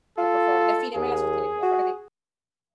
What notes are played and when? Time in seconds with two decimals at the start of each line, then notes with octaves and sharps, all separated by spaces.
0.18 F4 A4
0.95 D#2 G#4
1.63 F#4